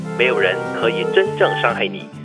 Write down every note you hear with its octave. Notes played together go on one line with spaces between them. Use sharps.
A4 F5
B2 G4 A#4
A4
D3 G4 A5